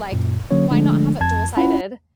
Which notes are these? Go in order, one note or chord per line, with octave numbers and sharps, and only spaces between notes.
F#2 A#2
D3 F#3 A#3 C#4 C#5
D3 F3 G#3 A3 D4
F2 A5 G#6
C#4 E4 F4 F#5 B5